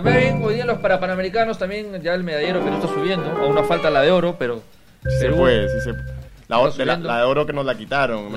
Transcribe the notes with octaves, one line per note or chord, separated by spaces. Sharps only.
A#1 D3 G3 B4 F5 D7
F#3 G3 A#3
G3 A3 D4 D#4 F4 B4
G4
F3 F#3 A#3 B4
D2 D#3 F3 G#4
C#5 D5
C2 C5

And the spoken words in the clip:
Más bien, hoy día los para panamericanos también, ya el medallero Perú está subiendo. Aún nos falta la de oro, pero. Sí Perú, se puede, sí se la, de la, de oro que nos la quitaron, ¿no?